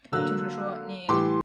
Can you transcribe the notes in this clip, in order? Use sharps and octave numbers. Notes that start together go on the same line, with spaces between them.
D3 F#3 A#3 E6 F#6
A2 E3 G3 C6 D6